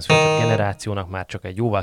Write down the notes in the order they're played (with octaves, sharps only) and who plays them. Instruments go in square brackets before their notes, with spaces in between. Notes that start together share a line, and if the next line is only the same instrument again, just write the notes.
[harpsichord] D#3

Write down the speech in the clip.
született generációnak már csak egy jóval